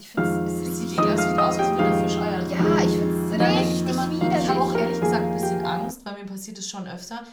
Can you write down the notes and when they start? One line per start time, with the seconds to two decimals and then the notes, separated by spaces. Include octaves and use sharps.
0.17 F2 D#3 G#3 F5 F6
0.98 F2 D#3 G#3 D#5 D#6
1.18 F5 F6
1.38 D#5 D#6
1.59 G4 G5
1.79 F2 D#3 G#3 F5
2.59 F2 D#3 G#3
3.40 F2 D#3 A#3 D#5
4.21 F2 D#3 A#3 F5
4.48 G4 G5
4.75 A#4 A#5
5.02 F2 D#3 A#3 G#4 G#5
5.22 F5
5.43 G4 G5
5.63 F5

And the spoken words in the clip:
Ich finde es ist Es richtig sieht eklig aus. Es sieht aus, als würde da Fischeier drin Ja, liegen. ich finde es ich richtig mir mal, widerlich. ich habe auch ehrlich gesagt ein bisschen Angst, weil mir passiert es schon öfter.